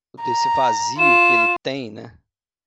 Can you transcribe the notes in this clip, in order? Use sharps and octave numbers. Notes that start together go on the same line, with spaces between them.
A#5
F4 E7